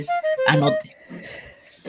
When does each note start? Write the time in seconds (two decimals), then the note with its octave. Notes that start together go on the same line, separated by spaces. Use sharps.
0.08 F5
0.23 D#5
0.37 C5
0.53 C5
0.61 F5
0.67 D#5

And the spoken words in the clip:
anote.